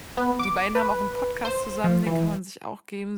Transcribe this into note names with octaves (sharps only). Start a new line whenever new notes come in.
B3
D6
B4
C5
F3
E3